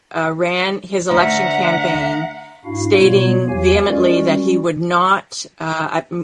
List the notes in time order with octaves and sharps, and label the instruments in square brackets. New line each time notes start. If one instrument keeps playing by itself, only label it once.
[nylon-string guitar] D2 [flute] E5 [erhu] F#5 [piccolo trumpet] A#5
[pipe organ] G#2 D4 E4 F#4 F5
B2 G3 B3 F4 F#4 C#5
E2 F#3 G4 C#5 F5 G#5
G#3 C#4 F4 F#4 A#4 D5
G3 C#4 F#4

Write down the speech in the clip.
uh, ran his election campaign stating vehemently that he would not uh,